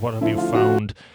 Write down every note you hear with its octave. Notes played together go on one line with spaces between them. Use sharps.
D3 F3 A3 E4
F4
F#4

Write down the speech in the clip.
What have you found